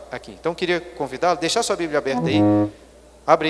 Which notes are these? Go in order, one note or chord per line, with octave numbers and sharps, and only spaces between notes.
B3
E3
G#2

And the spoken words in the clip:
aqui. Então, queria convidá-lo, deixar sua Bíblia aberta aí, abre